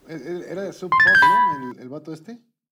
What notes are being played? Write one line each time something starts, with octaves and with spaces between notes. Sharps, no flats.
C6
A6
G#6
G6
B5